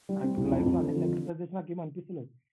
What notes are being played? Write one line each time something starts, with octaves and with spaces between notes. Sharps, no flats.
G3
C4
C2
F2
F2
D3
F3